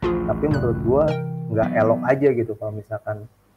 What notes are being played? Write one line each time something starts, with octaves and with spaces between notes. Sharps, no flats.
A1 D2 F3 F4 G#4
F#2 A#2 C#3 F#6
C3 E3 A#4 G5
F#3 B3